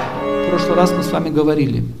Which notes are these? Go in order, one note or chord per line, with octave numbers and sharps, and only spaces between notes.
G#3 D4 G#4 C#5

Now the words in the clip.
в прошлый раз мы с вами говорили.